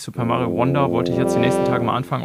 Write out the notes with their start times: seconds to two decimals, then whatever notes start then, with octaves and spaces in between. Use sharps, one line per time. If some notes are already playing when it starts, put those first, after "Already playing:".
0.16 F2
1.13 G3